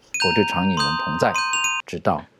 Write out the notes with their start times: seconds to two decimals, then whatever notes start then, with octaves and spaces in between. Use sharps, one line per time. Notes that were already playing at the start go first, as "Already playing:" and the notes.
0.14 D#7
0.20 A#5 G6 F7
0.77 C6 D#6 G6
1.34 C6 G6 D#7
1.53 F7
1.64 D#7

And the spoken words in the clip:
我就常与你们同在，直到